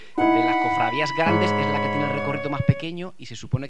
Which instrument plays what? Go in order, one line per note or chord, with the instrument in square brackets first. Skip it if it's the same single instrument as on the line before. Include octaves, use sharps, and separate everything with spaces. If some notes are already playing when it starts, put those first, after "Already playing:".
[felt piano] D#4 E4 [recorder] F#5 [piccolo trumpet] B5
[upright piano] G#2 [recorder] C#5